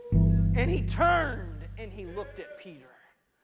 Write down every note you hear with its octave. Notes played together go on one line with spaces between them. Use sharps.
G1 E3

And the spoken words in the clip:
And he turned and he looked at Peter.